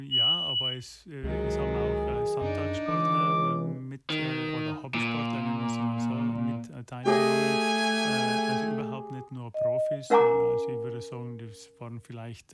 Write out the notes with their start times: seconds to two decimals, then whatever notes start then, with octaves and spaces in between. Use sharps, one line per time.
0.11 F#7
1.23 C#2 D#3 F#3 G#4
2.41 F#2 D4 D#4
2.88 C#2 E3 D6
4.10 D#3
4.94 A#2
7.06 A3 G4 G#4 D#5 G#5
9.54 D#5
10.10 C#4 A#4 F#5 G#5 A#5 D6